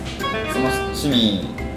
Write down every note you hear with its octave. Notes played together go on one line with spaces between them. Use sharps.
C#5
A3
D#4
G4